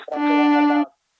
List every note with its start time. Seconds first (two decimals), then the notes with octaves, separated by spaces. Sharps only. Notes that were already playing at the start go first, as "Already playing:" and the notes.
0.16 D4